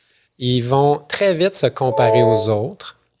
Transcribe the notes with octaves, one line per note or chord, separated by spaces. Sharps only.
A4 C#5 E5 A5